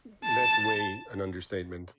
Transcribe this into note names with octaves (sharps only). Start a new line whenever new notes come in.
A5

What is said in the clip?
that's way an understatement.